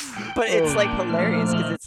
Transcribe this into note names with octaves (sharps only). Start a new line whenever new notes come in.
G5
A#2 D4
F3 A3 F6
D#3